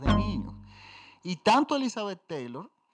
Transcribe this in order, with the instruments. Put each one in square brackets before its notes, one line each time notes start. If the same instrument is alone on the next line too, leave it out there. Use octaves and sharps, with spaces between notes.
[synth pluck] G1 G2 G#3 C6